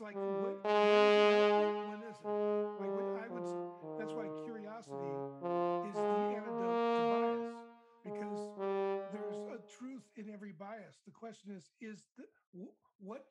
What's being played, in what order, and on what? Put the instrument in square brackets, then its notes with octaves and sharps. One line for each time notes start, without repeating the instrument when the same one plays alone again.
[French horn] G3
G#3
G#3
G3
F3
D#3
C#3
F3
G#3
A#3
G#3
G3
G#3